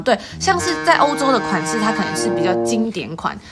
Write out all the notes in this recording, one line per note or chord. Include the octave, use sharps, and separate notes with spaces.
D#3
A#2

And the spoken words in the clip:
对，像是在欧洲的款式，它可能是比较经典款，